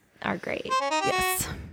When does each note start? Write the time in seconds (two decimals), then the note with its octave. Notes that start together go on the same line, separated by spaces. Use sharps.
0.71 C5
0.81 C#4
0.91 D#4
1.01 G4
1.11 F#4